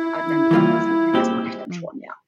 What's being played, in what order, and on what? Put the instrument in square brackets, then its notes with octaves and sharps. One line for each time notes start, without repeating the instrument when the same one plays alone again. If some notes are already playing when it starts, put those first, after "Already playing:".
Already playing: [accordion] E4
[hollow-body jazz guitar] E3 G3 A#3 F4
A#2 G#3 C4 G4